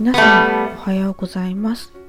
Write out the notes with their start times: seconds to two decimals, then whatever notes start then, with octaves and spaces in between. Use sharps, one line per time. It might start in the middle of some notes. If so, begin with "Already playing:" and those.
0.14 B3
0.18 A3
0.22 G3